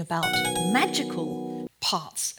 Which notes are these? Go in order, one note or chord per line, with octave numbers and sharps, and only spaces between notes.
D#3 F#3 B3 F#5
F#5
G#5
G#5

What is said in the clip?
about magical parts